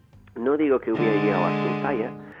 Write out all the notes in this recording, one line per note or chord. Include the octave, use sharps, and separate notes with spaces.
D3 G#3